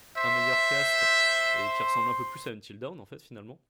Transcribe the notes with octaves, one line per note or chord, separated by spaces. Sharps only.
C5 E5